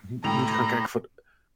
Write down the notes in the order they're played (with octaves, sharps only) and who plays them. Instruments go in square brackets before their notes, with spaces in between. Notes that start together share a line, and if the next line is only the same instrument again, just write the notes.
[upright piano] A2 G5 F7 [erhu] A#5